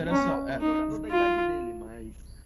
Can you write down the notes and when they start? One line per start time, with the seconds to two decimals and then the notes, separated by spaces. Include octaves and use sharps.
0.11 C#4
0.61 D#4
1.10 F4